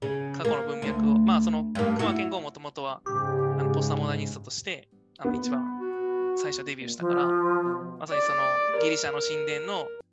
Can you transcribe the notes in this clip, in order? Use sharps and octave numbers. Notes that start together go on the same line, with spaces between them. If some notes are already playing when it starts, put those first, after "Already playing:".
C#3
A#3
D2
G2 A#3
E4 F#4
G#2 C#3 G4
B3
F#4
F3
D5
A#4